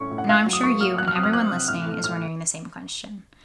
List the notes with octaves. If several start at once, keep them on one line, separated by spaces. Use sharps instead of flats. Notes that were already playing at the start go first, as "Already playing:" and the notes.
Already playing: A2 A3 C#4 C#6
A2
F#5
A2 F5
F#3
D#6
A#3 C#6
F#3 F6
F#3 F#6
F6
C4 D#6
F6
C4 F#6
C3
A2 F6
A3
A2 F6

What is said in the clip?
Now, I'm sure you and everyone listening is wondering the same question